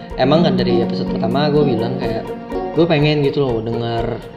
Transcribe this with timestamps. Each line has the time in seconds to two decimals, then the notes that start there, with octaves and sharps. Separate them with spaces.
0.24 F#3
0.70 A#3 C#4 F#4
1.15 F#3
1.61 A#3 C#4 F#4
2.06 A#3
2.52 C#4 F#4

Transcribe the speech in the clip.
emang kan dari episode pertama gue bilang kayak gue pengen gitu loh dengar